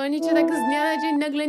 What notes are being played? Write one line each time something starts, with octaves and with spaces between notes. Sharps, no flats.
E3
A5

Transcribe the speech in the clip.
oni cię tak z dnia na dzień nagle